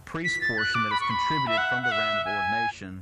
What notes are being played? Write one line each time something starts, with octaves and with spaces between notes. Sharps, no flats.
B6
A6
F#6
D6
B5
C#6
B5
E5
F#5
F#5
E5
G#5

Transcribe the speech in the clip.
priest portion that is contributed from the ram of ordination